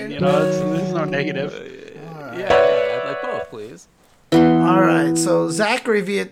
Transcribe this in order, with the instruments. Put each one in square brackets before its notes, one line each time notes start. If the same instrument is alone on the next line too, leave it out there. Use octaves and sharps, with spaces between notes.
[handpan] D#3 F#3 F#4 C#5
[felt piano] B4 C#5 D5 E5 F#5
[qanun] E3 B3 C6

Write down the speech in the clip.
dude. You know, it's, there's no negative. Yeah, yeah. I'd like both, please. All right, so Zachary via.